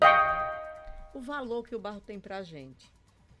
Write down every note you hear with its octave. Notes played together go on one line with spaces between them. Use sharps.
D#5 F5 G5 C#6